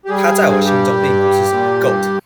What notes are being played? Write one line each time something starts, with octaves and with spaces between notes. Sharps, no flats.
G4
G3 G#4
G2
G3 G4
G2
G3
A#2
G2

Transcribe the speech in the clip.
他在我心中并不是什么 GOAT。